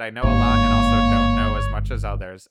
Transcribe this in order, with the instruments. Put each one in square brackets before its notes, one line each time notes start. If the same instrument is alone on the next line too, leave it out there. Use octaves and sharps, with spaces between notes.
[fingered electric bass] G1 G#2 [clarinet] A#3 [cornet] C#5